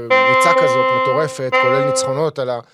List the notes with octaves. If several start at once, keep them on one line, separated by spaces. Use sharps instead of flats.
C4
C4
C4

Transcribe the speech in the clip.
ריצה כזאת מטורפת, כולל ניצחונות על